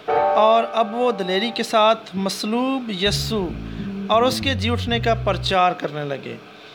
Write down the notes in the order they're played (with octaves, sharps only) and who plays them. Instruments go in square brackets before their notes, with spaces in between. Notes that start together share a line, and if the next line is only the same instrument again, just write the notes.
[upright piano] F#4 A4 D5 F#5 G5 D#6
[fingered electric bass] C#2
A1
G3
A2
F#2
B1